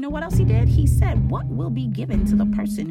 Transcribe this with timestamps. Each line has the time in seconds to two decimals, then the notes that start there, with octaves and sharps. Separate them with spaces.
0.10 F3
0.31 D#1 C#2
1.15 C3 D#3
2.13 G#3 A3